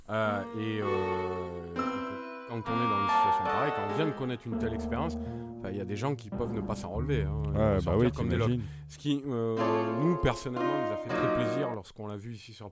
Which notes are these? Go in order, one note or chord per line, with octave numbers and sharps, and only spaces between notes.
A#3
F#4 A4
F#4
C4 E4 B4 E6
F2 A#3
F#3 G3 A5
E2 A2 C#4 A4 D5 D#5 F#5
C3 F3 G#3 G4
D#2 A3 A#3
A#2
C#2 B2 G3
D2 D3
C4 E4 F4 G#4 A4 C#5
D#4 F4
F3 F#3 A#3 D#4